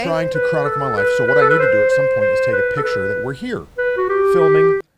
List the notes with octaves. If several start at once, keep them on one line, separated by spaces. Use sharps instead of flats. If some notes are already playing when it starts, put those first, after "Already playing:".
C5
B4
A4
B4
B4
A4
B4
C5
C5
C5
B4
A4
B4
B4
F#4
G4
G4